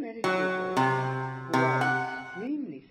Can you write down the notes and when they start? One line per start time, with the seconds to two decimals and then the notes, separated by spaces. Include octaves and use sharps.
0.24 F#3
0.77 C3
1.53 C3
1.81 F#5